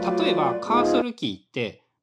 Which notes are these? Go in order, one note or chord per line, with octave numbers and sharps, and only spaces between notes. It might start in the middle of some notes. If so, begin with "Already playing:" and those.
Already playing: F#3 A3 F4 B4 D5
G#2 G#3 B3 F4 G#4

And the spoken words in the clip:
例えばカーソルキーって